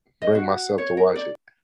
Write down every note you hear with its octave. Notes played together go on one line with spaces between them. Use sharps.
D#5
F#4
C#5
A#4
D5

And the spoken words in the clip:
bring myself to watch it.